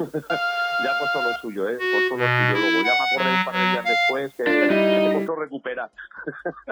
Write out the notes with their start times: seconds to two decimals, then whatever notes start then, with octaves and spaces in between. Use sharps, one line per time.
0.30 F5
1.79 F#4
2.17 B2
2.54 E4
2.84 F#5
3.17 F#3
3.51 F#3
3.85 F5
4.47 D4 F4 D5
4.70 G3 D#4 E4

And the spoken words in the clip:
ya costó lo suyo, ¿eh? Costó lo suyo luego. Ya me acordé un par de días después que, que costó recuperar.